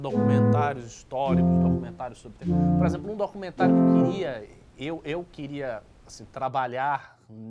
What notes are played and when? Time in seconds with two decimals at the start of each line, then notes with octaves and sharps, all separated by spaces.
0.12 A2 G#3 B3
1.28 F2 C3 F3
2.44 F2 D3 F3
3.60 C3 F3 A3 C4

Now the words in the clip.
documentários históricos, documentários sobre... Por exemplo, um documentário que eu queria, eu, eu queria assim, trabalhar